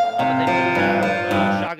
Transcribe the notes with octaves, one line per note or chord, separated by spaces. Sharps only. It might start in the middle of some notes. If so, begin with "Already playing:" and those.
Already playing: F5
C3
F3
G2
F3
G2